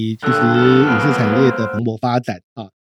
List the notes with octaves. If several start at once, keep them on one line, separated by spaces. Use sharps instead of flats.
G2 A#2 D3 A4 E6 F#6
A#1 G2 B3 A4 F6
F3 F#3 G#3 A#3 B3 F6 D7 E7
C5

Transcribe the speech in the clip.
其实影视产业的蓬勃发展啊，